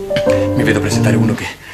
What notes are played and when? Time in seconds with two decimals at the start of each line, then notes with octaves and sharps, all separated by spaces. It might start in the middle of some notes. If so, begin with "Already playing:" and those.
Already playing: G3
0.10 D5
0.26 G2 C5
0.59 D3
0.92 A#2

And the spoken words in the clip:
Mi vedo presentare uno che